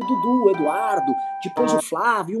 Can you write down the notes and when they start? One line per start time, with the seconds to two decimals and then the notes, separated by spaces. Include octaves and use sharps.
0.01 B5
0.54 G5
1.57 D#3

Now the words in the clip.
o Dudu, o Eduardo, depois o Flávio,